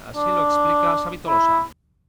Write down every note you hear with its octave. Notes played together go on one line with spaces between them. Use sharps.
D4
E4